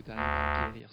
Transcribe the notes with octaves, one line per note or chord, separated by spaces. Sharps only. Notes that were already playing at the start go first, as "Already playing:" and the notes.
D2